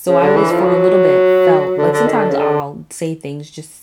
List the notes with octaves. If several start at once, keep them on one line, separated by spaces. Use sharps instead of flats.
C#3
D3
E3
F3
F#3
D3
D3
D#3
D3
C#3
D3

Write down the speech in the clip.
So I always, for a little bit, felt like sometimes I'll say things just to